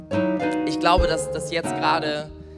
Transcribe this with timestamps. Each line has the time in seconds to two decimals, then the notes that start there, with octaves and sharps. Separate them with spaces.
0.11 F#3 D#4 E4 G4 C#5
0.39 D#4 E4 F#4 B4 D5 F5
0.98 D2 E3 G#4 C5
1.63 C#3 A#3 D#4 F#4 E5 F#5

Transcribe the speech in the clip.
Ich glaube, dass das jetzt gerade